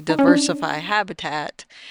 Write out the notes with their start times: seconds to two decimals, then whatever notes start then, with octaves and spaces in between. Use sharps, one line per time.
0.10 D#4
0.19 C#4
0.28 D4